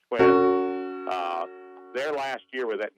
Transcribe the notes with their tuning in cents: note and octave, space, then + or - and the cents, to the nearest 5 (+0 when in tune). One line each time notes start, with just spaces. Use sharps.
C#4 +20 F#4 +0 A#4 -45